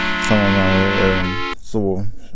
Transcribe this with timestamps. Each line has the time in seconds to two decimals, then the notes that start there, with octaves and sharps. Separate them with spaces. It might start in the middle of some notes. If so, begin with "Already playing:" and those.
Already playing: F#3 A3 D4 F4
1.21 C#4 F4 A4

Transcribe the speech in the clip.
sagen wir mal, äh, so